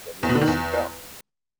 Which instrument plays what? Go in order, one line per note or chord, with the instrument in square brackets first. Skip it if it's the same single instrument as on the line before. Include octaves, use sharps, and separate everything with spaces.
[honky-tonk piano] E2
B2
D3
D#3
E2